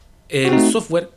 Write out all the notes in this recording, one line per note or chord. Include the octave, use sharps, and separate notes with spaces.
A3 C4 D#4 F#4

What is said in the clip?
el software